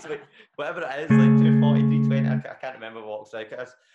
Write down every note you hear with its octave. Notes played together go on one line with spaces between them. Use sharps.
C#3 A3 G#4